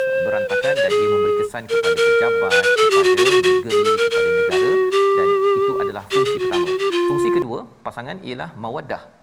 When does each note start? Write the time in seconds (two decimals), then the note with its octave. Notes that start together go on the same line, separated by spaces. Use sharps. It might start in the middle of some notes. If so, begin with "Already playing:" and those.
Already playing: C5
0.49 B4
0.62 C5
0.76 C#5
0.89 G#4
1.70 A#4
1.83 A#4
1.97 A#4
2.50 B4
2.63 B4
2.77 A4
2.91 G4
3.04 F#4
3.17 F#4
3.25 G4
3.31 F#4
3.43 F#4
3.71 G#4
3.84 A4
3.97 A#4
4.11 A#4
4.51 F#4
4.91 G4
6.12 G4
6.25 G#4
6.39 F#4
6.52 F4
6.66 F#4
6.79 G4
6.92 F4